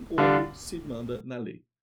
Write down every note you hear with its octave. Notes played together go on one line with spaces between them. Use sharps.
D3 G3 D4 F4